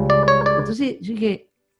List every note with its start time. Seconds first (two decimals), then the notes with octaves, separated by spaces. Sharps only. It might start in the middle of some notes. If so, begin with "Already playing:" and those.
Already playing: C#2 C#3 G3
0.10 D5
0.28 C#5
0.46 D5